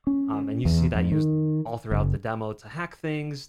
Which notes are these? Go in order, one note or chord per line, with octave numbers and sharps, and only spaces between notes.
C#4
E2
F2
D#3
F#1